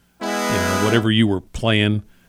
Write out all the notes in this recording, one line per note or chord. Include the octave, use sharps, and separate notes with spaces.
G#3 B3 E4